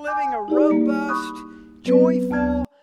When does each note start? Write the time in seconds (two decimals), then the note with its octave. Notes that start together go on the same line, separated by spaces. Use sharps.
0.07 G#5 D6 G6
0.48 D#4 E4 G4 G#4 D5
0.70 G3 A#3
1.09 B5 C#6 D#6 F#6
1.85 F#3 B3 C4 B4
2.30 D2 B3 A5 F6 G#6